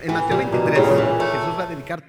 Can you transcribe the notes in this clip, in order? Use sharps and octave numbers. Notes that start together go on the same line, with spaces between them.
A2 E3
A#2 G3
B2 A#3
A#2
A2 C#3
A#2
E3
A3